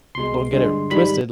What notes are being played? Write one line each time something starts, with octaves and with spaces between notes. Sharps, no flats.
C2 B2 G#3 C6
G2 D3 G#3
G#2 D#3 G3 B5